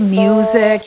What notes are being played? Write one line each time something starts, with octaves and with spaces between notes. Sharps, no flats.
A3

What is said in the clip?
music.